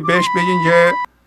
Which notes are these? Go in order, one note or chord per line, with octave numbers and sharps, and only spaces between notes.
D6
C6
B5
B5
C6
B5